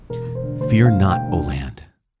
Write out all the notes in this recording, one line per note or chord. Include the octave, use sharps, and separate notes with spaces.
E1 A#4
E1
C5
D3
D2 C5
D2
F5
E1
E1 G5
D3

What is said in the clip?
Fear not, O land.